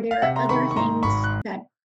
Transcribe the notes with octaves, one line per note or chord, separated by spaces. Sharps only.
F5
C3 E5 F#5
A#5 C6
D#3 B5 C#6
C#6
G#2 A#5 C6
G#1 B5 C#6
F#6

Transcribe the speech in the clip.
there other things that